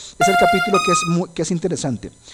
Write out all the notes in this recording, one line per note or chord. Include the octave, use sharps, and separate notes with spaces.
F5
D#6